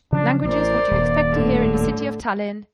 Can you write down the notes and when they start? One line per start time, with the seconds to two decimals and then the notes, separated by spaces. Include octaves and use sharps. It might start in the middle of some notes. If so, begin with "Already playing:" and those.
0.12 C#3 F3 F#3 D4
0.45 A1 A#4 C5 D5
0.91 D#1 G2
1.32 A2 D3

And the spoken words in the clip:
languages would you expect to hear in the city of Tallinn?